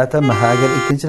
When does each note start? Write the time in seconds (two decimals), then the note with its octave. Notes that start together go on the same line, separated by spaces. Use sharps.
0.22 G#4
0.30 F4 G4